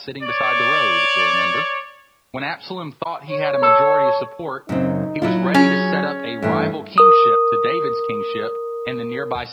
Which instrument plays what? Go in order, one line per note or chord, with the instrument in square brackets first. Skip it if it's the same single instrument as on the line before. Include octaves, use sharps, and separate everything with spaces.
[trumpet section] C#5 D5
[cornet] C#5
[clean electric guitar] A4
[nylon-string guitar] F#2 C#3 C4 [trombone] D#4
[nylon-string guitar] F#3 E4 F4
[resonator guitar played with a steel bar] C#4 [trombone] G#4
[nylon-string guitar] G2 E3 [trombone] A3
[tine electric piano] A#4 D#6